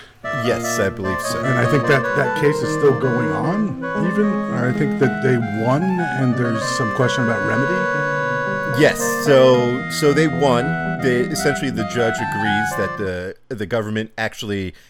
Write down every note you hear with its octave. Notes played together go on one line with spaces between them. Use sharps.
A#2 D5 E5
D#5 F5
A#2
D5 E5
A3
A3 C5 D5
C#5 D#5
A#2
D5 E5
A#2
C#5 D#5
A#3 C5 D5
B4 C#5
G3
A4 B4
D#3
A#4 C5
D#3 C5 D5
A#3
B4 C#5
D#3
E3 C5 D5
C4
B4 C#5
G#3
C5 D5
G#3 C#5 D#5
E3
D#5 F5
G#3
D#3 E5 F#5
F#3
F5 G5
C3
F#3 G#5
A5
F#5 G#5
C3
D#5
C3 D5
C#5 D#5
C#5
A#3 C5 D5
G3
B4 C#5
A#3
D3
A#3
D3
B2
G3
A#3
D#5
A#3 C5 D5
A#3 D5 E5
C#2 D#5 F5
E2
E2
E2
E2 E5 F#5
G3
D#5 F5
G3
F5
F2 E5 F#5
F2
D#5 F5
F3
E5 F#5
D3 G5 A5
G5
F2 F#5 G#5
F3 C5 D5